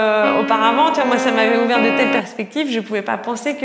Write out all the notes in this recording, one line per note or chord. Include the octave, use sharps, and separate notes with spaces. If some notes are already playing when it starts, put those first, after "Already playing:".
A#2 G#3 C#4
C#4
C4
G#2 D#3 F#3 C#4